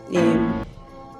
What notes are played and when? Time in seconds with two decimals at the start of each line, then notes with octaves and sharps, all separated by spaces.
0.15 A2 F3 A#3 C#4 E4